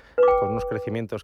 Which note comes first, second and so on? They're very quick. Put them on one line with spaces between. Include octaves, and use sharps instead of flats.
B4 D6 G5